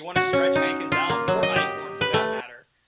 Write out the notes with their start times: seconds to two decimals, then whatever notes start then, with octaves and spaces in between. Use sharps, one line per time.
0.16 F#4
0.33 C#4
0.55 D#4
0.92 F4
1.10 A#3
1.28 F#3
1.43 D#5
1.56 G4
2.01 B4
2.14 A3